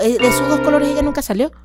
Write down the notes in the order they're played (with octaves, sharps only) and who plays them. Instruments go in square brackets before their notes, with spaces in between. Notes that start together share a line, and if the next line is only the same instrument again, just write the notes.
[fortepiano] C3 B4 D6 [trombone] C4 [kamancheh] D4 A#4 [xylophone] C#7 F7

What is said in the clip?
eh, De esos dos colores ella nunca salió.